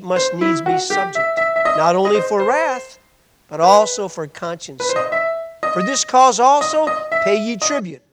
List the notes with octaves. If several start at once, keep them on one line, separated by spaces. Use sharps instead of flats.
C5
E4
F#4
G4
E5
E5
E5
D#5
D#5
C5
C5
B4
B4
C5
D#5
E5
D#5
D#5
D#5
E5
D#5